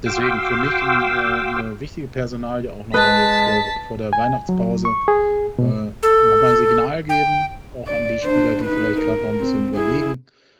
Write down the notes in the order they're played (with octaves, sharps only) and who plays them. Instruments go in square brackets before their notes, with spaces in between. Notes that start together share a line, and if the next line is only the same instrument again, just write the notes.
[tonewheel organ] F#4 F5 G5 C6 D6 E6
[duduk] G#3 [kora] B4 D#5 [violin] A5 B6
[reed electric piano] G#5
F#3
C#6
G#4
B2
[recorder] A4
G5
[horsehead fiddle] D5
D4 C5
D#4 B4
A#4
C4
E4 G#4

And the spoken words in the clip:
Deswegen für mich ein, äh, eine wichtige Personalie auch nochmal jetzt vor, vor der Weihnachtspause äh, nochmal ein Signal geben, auch an die Spieler, die vielleicht gerade noch ein bisschen überlegen,